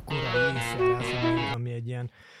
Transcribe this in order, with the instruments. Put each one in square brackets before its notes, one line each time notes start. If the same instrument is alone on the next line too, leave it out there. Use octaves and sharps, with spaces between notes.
[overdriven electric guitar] D#3
F#3
[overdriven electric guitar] E3 [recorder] B4
[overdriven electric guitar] A#2
[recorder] F#4
[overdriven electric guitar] A#2
B2
[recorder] E4
[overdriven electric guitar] C#3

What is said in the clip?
korai észjárás, ami, ami egy ilyen